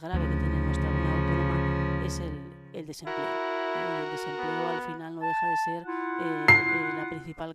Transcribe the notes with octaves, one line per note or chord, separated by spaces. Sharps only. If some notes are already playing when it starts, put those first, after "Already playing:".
D2 C#3 F3
E4 F#4 A#4
B3
A5
E4 F4 F#5
C7